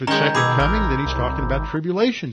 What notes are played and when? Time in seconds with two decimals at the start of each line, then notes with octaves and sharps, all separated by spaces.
0.07 D#3 G#3 C#4 A#5 G6
0.35 B2 G#4 B5 D6 E6
0.60 A1 A#4
1.06 C2
1.38 G#1